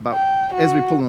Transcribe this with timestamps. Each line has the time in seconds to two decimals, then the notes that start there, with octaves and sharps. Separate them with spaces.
0.13 G5
0.54 F#4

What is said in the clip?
but as we pull them